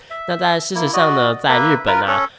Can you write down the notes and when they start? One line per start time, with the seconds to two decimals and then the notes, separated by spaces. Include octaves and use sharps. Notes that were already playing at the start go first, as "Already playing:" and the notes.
0.10 E5
0.75 A#3 E4
0.93 F#4 D5 D#5
1.49 A#3 B4 E5
1.87 F4 A#4 B4
2.08 C#4 A4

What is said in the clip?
那在事实上呢，在日本啊。